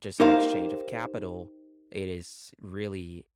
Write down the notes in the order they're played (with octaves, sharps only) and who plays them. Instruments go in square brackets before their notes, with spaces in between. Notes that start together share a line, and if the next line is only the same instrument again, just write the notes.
[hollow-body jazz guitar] D#4 G4 A#4 C5 F5